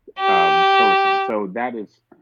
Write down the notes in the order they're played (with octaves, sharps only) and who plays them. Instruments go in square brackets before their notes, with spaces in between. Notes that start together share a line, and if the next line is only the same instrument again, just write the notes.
[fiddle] G4